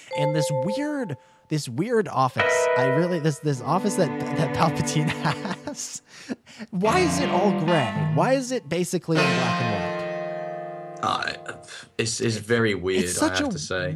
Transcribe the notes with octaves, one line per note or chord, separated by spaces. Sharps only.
C5 A5
A#4 B4 D#5 E5
D3 B3
F2 D3 G#3 A#3
G3 F4
G#3 A5
D#3
D#3 F3 A3